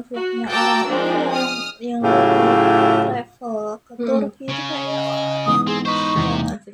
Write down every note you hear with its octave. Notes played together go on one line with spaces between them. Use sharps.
F#4
F#4 G5 A5 A#5 D6 E6
F3 G#3 C4 D4 A#4
D#6 F6
A2 C#3 F#3 E4 F4 G4
C#3
D#5
G#2 E3 B3 D#6
C4 G#4
D#4 B4 C5 C#6
E2 G#2 C3